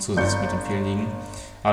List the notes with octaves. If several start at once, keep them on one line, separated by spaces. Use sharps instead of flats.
G1 D5 G6 C#7